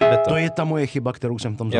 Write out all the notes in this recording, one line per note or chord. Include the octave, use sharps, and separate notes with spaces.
G#4 E5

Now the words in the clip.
To, to. To je ta moje chyba, kterou jsem v tom Jo.